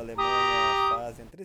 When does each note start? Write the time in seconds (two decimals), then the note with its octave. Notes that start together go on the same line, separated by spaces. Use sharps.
0.18 G4 A#5 D#6